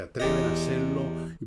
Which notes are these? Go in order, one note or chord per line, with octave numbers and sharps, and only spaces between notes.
E2 G4 D#5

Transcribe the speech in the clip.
atreven a hacerlo y